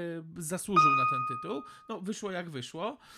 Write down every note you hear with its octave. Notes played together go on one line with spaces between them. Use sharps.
D#6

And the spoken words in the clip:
zasłużył na ten tytuł. No, wyszło jak wyszło.